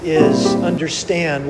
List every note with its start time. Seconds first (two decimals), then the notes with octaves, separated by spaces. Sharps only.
0.16 F#4
0.19 A#2 G3 C4 E4 G4
0.45 G4